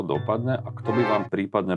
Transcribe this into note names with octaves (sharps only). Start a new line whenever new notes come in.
G#2 B2 A6
C#4 F4 G4 A4 C5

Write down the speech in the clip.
dopadne a kto by vám prípadne